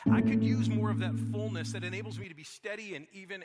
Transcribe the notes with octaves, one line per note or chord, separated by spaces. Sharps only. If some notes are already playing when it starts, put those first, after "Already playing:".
A2 A3 A#3 C#4